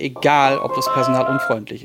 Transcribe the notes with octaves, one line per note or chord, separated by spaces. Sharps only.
D6
C#6
C5
E5
F5